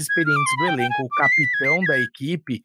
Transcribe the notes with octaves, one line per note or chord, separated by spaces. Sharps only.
G#6
F6
D6
C6
B5
G5
G5
G#5
D6
B6
C7
B6
G#6
C7
B6
G#6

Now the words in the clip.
experientes do elenco, o capitão da equipe.